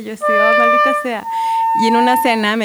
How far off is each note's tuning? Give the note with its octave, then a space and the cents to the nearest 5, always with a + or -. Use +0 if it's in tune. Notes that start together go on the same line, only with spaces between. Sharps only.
D5 +25
A5 +45